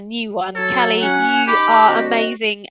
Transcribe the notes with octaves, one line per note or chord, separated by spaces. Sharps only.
F#3 A4 C#5
C#4 F#5 G#5
D#3 G4 B5 D6
D3 G3 C4 F#4 D#5